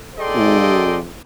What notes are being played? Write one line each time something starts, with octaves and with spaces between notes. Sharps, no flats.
G#4 A4 D5 D#5 G5 C6